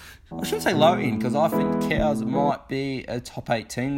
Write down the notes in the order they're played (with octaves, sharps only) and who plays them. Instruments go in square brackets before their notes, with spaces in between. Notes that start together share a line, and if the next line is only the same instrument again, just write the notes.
[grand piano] E2
B2 G#3
A2
E3 G#3 B3 E4
A2
E3 G#3 B3 E4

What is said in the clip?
I shouldn't say low end because I think Cows might be a top eight team